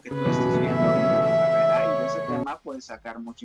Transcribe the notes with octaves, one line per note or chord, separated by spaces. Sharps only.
C#3 B4
B2 E3
C#3 F#3
E3 A3
F#3 B3 E5
E3 A3
A3 C#4
E3 A3
E5
C#5
B2